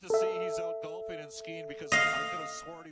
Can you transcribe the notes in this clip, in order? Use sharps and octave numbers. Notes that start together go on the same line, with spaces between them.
A4 E5
D#5 F5